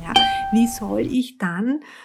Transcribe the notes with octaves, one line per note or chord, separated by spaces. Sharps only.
G5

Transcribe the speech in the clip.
Ja, Wie soll ich dann